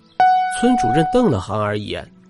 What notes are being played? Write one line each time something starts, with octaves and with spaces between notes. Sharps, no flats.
F#5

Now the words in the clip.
村主任瞪了韩二一眼，